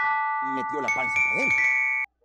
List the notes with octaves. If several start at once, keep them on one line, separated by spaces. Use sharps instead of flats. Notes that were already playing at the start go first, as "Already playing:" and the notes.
Already playing: A5 D6 F#6 B6
C#7
D7
D7
C#7
B6
C#7